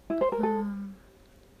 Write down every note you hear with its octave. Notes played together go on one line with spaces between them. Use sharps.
E4
C5
A#4
A4